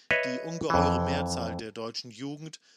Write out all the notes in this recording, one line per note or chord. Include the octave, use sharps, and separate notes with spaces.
B4 C#5 D#5 E5
F2 E3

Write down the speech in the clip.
Die ungeheure Mehrzahl der deutschen Jugend